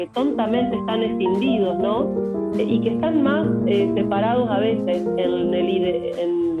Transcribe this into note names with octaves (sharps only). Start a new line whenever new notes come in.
F4 G#4
A#3 A#4
E5
G3 F5
G3 C6
F4
A#3
G3 A#5
G3 E5
F5
F4
F5
A#3 E5
G3 C5
G3 A#4
E4 G#4
G#3
A#2
A#2
E4
G#3
A#2 A#4
A#2
E4
G#3
A#2
A#2
C4
G#3
F4
F3 A#4
C4
G#3
F4
F3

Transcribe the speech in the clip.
tontamente están escindidos, ¿no? Eh, y que están más eh, separados a veces en, el en